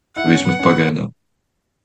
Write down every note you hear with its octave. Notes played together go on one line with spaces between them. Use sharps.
E4 F#5
D4
C#4
B3 F#5
C#4
B3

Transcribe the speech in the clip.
Vismaz pagaidām.